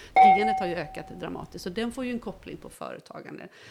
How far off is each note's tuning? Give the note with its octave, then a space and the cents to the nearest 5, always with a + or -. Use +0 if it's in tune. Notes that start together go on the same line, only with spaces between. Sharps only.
F#5 +45